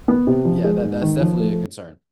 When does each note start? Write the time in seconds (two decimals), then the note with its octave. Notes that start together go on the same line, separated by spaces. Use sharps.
0.08 B3
0.27 C3
0.45 F3
0.64 G#3
0.83 G#2
1.02 D#3
1.21 F3
1.40 A3